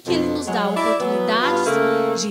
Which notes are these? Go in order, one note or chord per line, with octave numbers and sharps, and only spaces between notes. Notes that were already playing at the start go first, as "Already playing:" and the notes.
F2 B2
F#3 G#3
E4 D5
E3 F#3 B3
G2 B3 F4
C#3 A3 A#3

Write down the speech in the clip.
que Ele nos dá? Oportunidades de